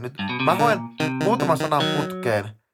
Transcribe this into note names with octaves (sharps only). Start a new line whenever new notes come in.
G2
B2
C3
A#2
D3
C3 D#3
D#3
D3
D#3
D#3 F#3